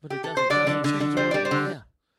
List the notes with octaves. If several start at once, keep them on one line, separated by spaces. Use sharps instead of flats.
G4
A4
C5
D3 D5
D3
D3
D3
G3 C5
G3 D5
C5
D3